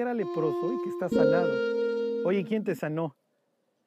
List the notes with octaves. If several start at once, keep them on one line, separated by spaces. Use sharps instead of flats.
F4
A3 C4 A#4